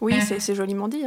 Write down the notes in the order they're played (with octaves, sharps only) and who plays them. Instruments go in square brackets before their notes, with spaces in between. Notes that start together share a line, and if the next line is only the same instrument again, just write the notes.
[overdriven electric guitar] G#3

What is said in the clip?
Oui, c'est joliment dit.